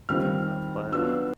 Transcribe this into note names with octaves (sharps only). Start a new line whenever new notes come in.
D#3 G3 C4 F4 F6
F#3 B3 D4 F4 E6